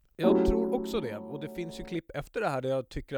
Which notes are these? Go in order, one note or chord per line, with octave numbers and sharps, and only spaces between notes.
F#3 A3 C#4 E4 G4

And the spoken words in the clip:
Jag tror också det och det finns ju klipp efter det här där jag tycker